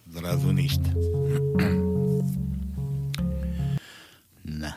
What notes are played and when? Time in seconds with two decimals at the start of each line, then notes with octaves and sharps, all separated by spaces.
0.31 C#3
0.72 F2
1.14 C#3
1.54 F2 F#3
1.95 C#3
2.36 C#2
2.78 C#3
3.18 C#2 F3
3.59 C#3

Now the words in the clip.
Zrazu ništ. No.